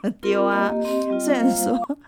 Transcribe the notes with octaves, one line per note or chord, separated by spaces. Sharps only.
C4 F4 A#4
A#3 G4 D#5
C4 G4 D#5
G3 C4 F4 D#5
G3 A#3 F4 C5 F5
F5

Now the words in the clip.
丢啊！虽然说